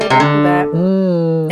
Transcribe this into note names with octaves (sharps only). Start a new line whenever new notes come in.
G3
C3
D3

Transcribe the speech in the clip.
they don't do that. Mm.